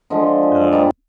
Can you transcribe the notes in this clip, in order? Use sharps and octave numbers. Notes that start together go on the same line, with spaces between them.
D3 F3 G#3 D#5
A#2 G3 A#3 D5